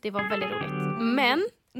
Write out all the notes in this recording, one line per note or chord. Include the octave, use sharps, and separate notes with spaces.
G#4
A4
G#4
G#4
D3 F#3 B3 G4